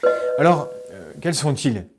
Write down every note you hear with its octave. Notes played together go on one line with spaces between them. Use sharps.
B4 D#5